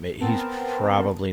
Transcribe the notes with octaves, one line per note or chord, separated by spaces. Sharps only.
B3 C4 A#4 A5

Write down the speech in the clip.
make. He's probably